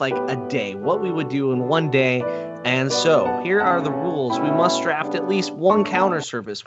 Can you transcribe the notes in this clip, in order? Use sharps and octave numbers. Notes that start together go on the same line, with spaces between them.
A2 F#3 B3 G4 B4
D3 G3 D4 F#4 A4
D3 F#3 B3 F#4 A4
E3 A3 E4 B4 D5
B2 G3 B3 B4 D5
F#5 A5
C#3 E3 A3 C#4 F#5 A5
B2 A3 C#4 E4 G5 B5
C#3 G3 B3 D4
A2 E3 A3 D4 A5 C#6
F#5 A5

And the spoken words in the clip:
like a day, what we would do in one day And so here are the rules. We must draft at least one counter service,